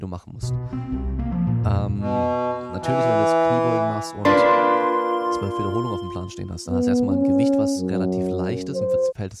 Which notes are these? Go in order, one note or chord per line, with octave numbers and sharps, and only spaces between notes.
B2
C4
C2
A#3
F3
A#2
F2
B2
E3
A#3 D4 F4 B4 C6
B3
C#4
F#2
C5